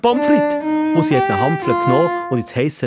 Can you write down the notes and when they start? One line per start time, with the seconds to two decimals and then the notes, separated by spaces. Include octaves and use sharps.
0.13 D4
0.63 D#4
1.14 G4
1.65 F4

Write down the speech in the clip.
Pommes frites. Und sie hat einen Hampfel genommen und ins heiße